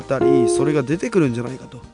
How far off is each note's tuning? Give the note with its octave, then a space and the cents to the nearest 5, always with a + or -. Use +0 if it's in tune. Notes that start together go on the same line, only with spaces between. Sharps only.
F4 +0 G#4 +0